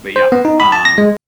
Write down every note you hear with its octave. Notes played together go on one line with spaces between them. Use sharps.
C5
B3
D#4
B5
A5
A#6
G#3